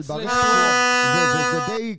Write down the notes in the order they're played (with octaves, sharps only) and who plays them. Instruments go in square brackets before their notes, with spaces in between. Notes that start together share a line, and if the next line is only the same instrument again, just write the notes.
[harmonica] B3